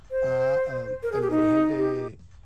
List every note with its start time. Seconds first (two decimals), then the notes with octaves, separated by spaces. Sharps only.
0.11 C5
1.03 A#4
1.12 G#4
1.22 G4
1.31 D#4
1.77 G4